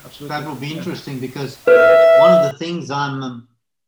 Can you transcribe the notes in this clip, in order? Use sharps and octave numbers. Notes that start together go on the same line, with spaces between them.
B4 E5